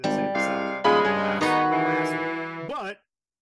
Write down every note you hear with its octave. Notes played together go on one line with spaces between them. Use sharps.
G#1 G3
C2 C3 G#3 F5
D#1 C#3 G#3 F4 G#4 B5
G2 G#4
D#3 B3 D#4 F#4 B4
E3